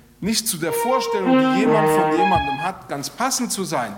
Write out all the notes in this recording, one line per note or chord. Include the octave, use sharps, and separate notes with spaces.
A#4
C4
D#3
G#5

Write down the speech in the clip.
nicht zu der Vorstellung, die jemand von jemandem hat, ganz passend zu sein.